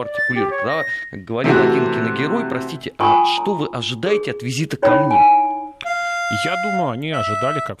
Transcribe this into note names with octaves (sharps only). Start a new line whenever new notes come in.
D5
A6
G4
C#5
A#6
C3 E3 A3 F#4
F4 G5 G#5 B5 C#6 D#6
A#5
G#4
D#4 E4 C#5 G5 B5
G#5
F5
E5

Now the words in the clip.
артикулировать. Тогда, как говорится, говорил один киногерой, простите, а что вы ожидаете от визита ко мне? Я думаю, они ожидали, как